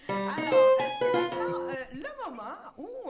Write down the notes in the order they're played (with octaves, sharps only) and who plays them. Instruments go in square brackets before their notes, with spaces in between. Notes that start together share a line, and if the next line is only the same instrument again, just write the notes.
[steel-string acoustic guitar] G3
D#4
C5
G#5
B4
F4
F2